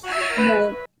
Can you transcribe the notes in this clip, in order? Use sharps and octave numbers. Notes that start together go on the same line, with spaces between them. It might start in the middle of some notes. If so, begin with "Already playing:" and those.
F#4
E5
C#5
A#4
B4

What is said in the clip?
But